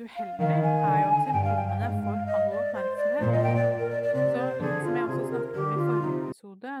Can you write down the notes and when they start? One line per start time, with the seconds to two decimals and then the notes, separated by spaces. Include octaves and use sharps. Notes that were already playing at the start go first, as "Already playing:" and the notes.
0.15 F5
0.39 D#3 F5
0.62 G#5
0.85 D3
1.32 G2 G5
1.43 F5
1.56 G5
1.67 G5
1.79 G#2 F5
2.03 F5
2.26 D#5
2.49 D5
2.73 C5
2.96 D5
3.20 A#2 C5
3.32 D#5
3.43 G5
3.55 D5
3.78 A#4
3.90 D5
4.02 D5
4.13 C3 D5
4.37 C5
4.60 D3 G#4
4.83 F4
5.07 C3 G#4
5.18 G#4
5.30 A#4
5.54 D3 G4
5.77 F4
6.01 C3 D#4